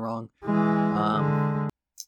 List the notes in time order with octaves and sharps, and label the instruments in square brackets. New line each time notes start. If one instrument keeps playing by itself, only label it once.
[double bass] E3 G#3
D3 G#3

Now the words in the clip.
wrong. Um